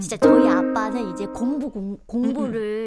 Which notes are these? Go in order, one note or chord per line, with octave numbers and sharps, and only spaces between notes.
C4 D#4 A#4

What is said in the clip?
진짜 저희 아빠는 이제 공부, 공, 공부를